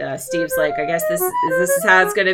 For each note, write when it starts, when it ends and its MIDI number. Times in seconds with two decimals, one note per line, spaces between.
0.28 0.44 72
0.50 0.65 72
0.69 0.98 77
1.00 1.16 75
1.19 1.30 66
1.32 1.47 83
1.49 1.66 72
1.67 1.76 73
1.80 1.96 76
2.01 2.11 68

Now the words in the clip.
uh, Steve's like, "I guess this is this is how it's gonna